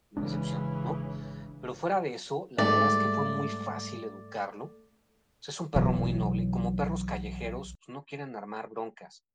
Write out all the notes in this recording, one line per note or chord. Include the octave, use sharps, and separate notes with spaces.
G#1 C#3 E3 G#3 D4
G#2 G3 A3 D5
B1 B2 E3 F#3